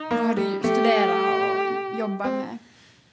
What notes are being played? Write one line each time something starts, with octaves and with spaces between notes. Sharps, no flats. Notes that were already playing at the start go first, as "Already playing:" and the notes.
Already playing: D#4
A#3
G3
A3 G4
C4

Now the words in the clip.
vad har du studerat och jobbat med?